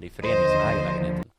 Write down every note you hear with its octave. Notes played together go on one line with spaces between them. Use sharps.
D#2 D3 F3 C5 D#5